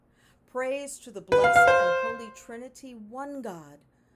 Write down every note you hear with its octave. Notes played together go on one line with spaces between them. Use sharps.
B4
F5
F5
C5